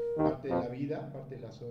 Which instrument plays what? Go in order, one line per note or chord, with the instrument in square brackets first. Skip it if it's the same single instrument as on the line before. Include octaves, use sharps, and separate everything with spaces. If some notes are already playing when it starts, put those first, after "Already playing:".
Already playing: [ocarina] A#4
[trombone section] D#2 D#3
[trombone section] F2 F3 [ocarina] B4